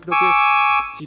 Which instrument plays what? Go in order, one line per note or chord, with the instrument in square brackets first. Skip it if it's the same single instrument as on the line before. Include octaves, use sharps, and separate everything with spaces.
[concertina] G#5 C#6 D6 E6